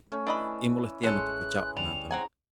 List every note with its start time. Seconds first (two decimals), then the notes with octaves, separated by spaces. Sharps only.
0.12 A3 C#4
0.27 E3 D4 D#5 B5
1.04 A1 G#3 C#4 A4 F#6
1.77 D2 G3 F7
2.11 C4 F#5 G#5 A#5